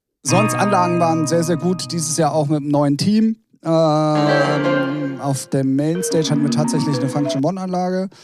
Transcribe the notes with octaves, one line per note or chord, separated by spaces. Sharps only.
B2 D#4
G#3 D#4
E4 G4 C#5
F3 A#3
C4 F4 C5
A#4
C#4
A#3
F4
C4
D#4
B4
D4
E5